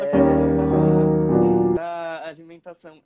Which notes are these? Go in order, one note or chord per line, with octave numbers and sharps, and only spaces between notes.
D#2 D#3 G3 A#3 C#4
D#3 F#3 A#3 D#4
A#2 F#3 B3 D4 F#4